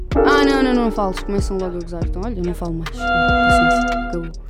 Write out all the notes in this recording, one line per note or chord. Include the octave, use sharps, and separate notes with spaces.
C#4 D4 F4 G4 A4 A#4
B3 F5